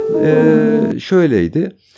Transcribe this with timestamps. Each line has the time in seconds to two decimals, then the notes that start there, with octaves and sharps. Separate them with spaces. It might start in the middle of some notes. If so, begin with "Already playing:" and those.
Already playing: G4 A4
0.14 D#4
0.30 C4
0.36 A#3
0.47 A3
0.57 A3
0.68 A#3